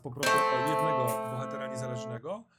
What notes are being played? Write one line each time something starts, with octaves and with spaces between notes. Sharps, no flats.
A3 C4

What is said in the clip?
poproszę o jednego bohatera niezależnego,